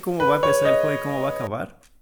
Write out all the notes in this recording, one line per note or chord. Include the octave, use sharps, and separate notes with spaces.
B4
C#5
D#5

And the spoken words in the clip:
cómo va a empezar el juego y cómo va a acabar,